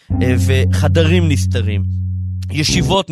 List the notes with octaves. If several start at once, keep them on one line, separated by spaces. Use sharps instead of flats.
F#2 B3 C4
C#2 B2